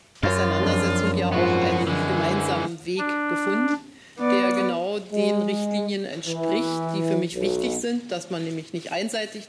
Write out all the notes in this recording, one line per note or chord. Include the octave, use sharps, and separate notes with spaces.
F#2 F4
F2 F3 D4
G#2 B3 F4 F#4
D3 E3 G#3
D4
B3 D5
G#3
E3
B1